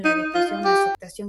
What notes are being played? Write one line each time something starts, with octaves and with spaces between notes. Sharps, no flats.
D#4
F4
G4